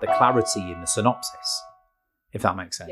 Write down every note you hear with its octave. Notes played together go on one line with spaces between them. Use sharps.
E5 F#5 C#6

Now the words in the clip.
the clarity in the synopsis, if that makes sense.